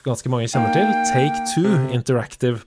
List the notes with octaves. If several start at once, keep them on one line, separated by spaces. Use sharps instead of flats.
A#3 D#4 F5 G5
C3